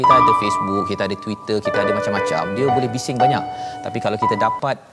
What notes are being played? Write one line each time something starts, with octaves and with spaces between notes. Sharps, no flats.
B5
D6
D5
B4
D5
B4
F#5
F#5
B5